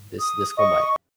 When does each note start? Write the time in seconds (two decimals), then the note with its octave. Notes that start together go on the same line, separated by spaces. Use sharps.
0.19 D#6
0.58 D#5 C#6